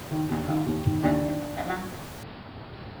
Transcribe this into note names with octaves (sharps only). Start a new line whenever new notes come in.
D#3
D#2
D#3
D#2
D#3
D#2 D4
D#3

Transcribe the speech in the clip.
あのなんていうのかな。